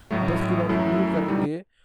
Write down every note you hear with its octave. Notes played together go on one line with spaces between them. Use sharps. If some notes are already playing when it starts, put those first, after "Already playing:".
A1 A2 F#3 A3
F#2 F#3 A3 E4
B2 G3 D#4